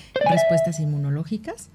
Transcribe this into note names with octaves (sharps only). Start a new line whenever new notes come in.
C5
D5
G#5
D5
E5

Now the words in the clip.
respuestas inmunológicas.